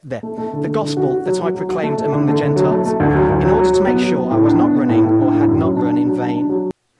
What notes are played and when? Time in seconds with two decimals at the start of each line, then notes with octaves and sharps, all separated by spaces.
0.23 A3
0.38 A3
0.53 D3
0.67 A3
0.82 D3
0.96 F#4
1.11 F#4
1.26 F#3
1.39 F#4
1.55 F#3
1.69 F#4
1.83 A3
1.98 A3
2.13 D3
2.28 A3
2.42 D3
2.56 F#3
2.70 A3
2.86 A3
3.00 D2
3.15 F#3
3.29 D2
3.44 F#3
3.58 F#3
3.73 F#3
3.87 B3
4.02 F#3
4.16 B3
4.30 A2
4.45 D4
4.60 B3
4.75 B3
4.89 A2
5.04 A2
5.19 D4
5.34 A2
5.48 F#2
5.62 F#3
5.76 D4
5.91 D4
6.06 F#3
6.20 D4
6.35 D4
6.49 F#3